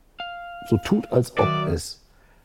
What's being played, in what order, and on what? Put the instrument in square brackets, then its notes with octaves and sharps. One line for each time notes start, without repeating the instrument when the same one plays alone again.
[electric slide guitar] F5
[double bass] D#3 [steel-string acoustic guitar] F#3 E5 [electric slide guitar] F#4 [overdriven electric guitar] D5